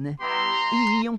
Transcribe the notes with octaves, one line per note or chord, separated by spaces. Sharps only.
G3 B3 E4 G4 A#5 C6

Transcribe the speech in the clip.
né? E iam